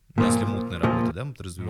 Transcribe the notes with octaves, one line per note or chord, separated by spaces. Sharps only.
A#2 F3 A#3
A#2 F3 A#3